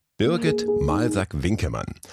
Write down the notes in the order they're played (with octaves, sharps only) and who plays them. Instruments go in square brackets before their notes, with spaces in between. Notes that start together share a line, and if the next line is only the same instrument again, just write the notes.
[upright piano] A#3
G#4
G#4
D#4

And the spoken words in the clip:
Birgit Malsack-Winkemann,